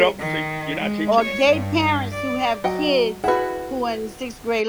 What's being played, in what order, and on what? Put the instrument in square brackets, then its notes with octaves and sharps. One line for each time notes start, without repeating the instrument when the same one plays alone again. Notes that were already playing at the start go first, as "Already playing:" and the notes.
[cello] D#3
G#3
C#5
G2
D5
[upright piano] F#3 [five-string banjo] D#5 F#5 G5
[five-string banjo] E4 F#4 [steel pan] G#4 B4 [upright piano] F#5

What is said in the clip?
don't kids so you're not teaching or teaching gay anymore. parents who have kids who are in sixth grade